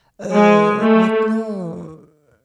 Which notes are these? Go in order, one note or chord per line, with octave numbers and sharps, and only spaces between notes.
G#3
A3